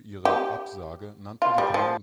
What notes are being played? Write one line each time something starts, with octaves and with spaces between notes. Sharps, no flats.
G4
F4
G3
F3